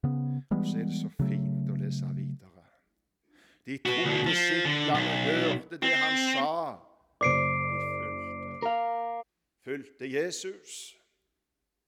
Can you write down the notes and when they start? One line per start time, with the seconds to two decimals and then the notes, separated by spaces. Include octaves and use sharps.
0.04 C#3 B3
0.51 E3 G3 G#3 B3
1.19 C#3 F#3 A3
3.86 F#4 B4
4.05 D2 B2
4.27 F3
4.65 D3
4.94 B1
5.83 C4
7.21 F#1 C5 D5 D6 C7 D7
8.62 A#4 F5